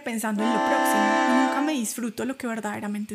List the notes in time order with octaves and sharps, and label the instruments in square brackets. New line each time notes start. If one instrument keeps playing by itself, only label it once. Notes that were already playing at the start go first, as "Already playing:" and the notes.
[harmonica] C4 D4 E4